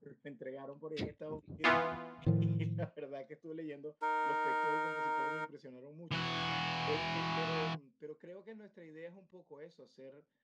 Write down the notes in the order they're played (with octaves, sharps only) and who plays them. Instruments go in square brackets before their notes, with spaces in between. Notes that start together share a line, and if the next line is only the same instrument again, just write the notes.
[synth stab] E3 B3 F4
[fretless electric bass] A2 D#3 F3
[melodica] D#4 A#4
[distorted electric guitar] E3 F#4